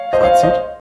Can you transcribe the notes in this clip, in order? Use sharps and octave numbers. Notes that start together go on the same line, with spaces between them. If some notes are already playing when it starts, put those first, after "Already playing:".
Already playing: C#5 F5
C5 D#5
C#5 F5
C5 D#5